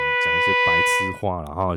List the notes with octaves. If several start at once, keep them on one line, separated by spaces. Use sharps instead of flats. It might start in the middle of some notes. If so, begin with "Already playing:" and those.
Already playing: B4